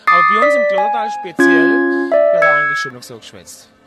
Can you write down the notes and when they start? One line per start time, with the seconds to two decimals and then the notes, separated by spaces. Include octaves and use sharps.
0.07 D6 D#6 A6 C7
0.42 D5 B6
0.78 G#5
1.39 C#4 F4 G#6
2.12 D5 E5
2.42 E6 G#6 C#7